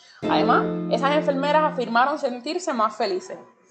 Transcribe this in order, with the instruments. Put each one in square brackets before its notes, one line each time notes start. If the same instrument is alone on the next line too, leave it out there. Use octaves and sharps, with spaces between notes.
[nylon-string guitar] F3 A3 D#4 A4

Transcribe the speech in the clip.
Además, esas enfermeras afirmaron sentirse más felices.